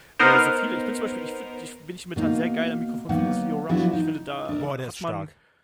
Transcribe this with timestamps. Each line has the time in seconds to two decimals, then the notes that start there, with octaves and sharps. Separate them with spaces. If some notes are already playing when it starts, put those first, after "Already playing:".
0.19 B3 D#4 A#4 C5
2.16 B2 A#3 D#4
3.09 F#3 A#3 B3 D#4 F#5
3.69 F3 F#3 B3 D4 E4 F#4
3.93 D#4
4.49 D4 A#4